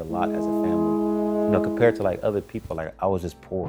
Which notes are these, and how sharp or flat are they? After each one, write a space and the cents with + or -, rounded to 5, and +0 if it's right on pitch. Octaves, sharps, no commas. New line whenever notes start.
G#3 +15 E4 +0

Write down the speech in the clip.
a lot as a family. You know, compared to like other people, like I was just poor.